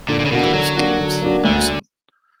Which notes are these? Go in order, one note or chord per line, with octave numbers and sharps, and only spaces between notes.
A#2 D3
A#2
C#3
B2 A#3 D4 F#4
E3
D3 F#3
A#3 D4 F#4
D3
A#3 D4 F#4
D2 D3